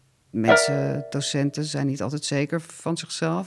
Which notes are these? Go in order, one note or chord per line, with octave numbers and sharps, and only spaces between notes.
A#4 D5 E5 F#5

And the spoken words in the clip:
mensen, docenten zijn niet altijd zeker van zichzelf.